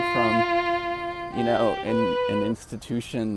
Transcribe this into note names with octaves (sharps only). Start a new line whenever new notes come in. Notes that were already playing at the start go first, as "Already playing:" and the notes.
Already playing: F4
G4
B4